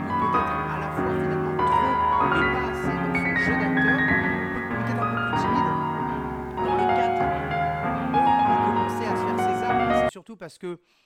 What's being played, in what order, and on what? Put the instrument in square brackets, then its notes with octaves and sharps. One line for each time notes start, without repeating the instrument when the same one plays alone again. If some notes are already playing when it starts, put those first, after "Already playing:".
Already playing: [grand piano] F#2 D#3 F#3 A#3
B5
C#6
D#2 D#3 G#3 D#6
F#2 D#3 F#3 A#3
D#2 D#3 G#3 B5
A#5
B5
C#6
C#2 C#3 F#3 A#3 D#6
F6
B6
F2 C#3 F3
C#7
B6
A#6
F2 D#3 G#3
G#6
G#6
A#6
F#2 F3 A#3 B6
B6
A#2 G#3
D#6
F6
F#2 D#3 A#3 A#5
B5
A#5
C#2 B2 G#3
G#2 F#3 A#3 A#5
G#5
F#5
F5
D#2 C#3 G#3
F5
F2 F3 A#3
G#5
A#5
G#5
G#2 F#3 A#3
A#5
G#2 F#3 A#3
F#5
C#2 B2 F#3 A#3 F#5
F5
D#5